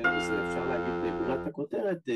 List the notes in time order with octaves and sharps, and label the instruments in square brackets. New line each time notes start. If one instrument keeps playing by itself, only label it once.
[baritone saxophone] F2 [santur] F5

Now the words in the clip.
וזה אפשר להגיד גולת הכותרת,